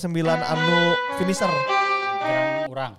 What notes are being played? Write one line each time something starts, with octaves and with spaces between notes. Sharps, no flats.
B3
B4
C#4
C5
G4
D#4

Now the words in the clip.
9 anu finisher Penyerang orang.